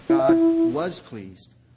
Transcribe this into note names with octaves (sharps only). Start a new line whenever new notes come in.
E4
E5
E4